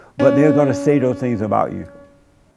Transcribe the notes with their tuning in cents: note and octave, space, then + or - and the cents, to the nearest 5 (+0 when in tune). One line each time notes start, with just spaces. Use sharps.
C#4 +30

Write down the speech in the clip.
But they're going to say those things about you.